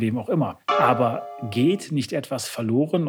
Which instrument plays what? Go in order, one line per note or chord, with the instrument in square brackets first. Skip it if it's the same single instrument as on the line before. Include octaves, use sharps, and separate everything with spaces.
[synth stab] G#4 D5 [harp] F5 C#6 E6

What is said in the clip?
wem auch immer. Aber geht nicht etwas verloren?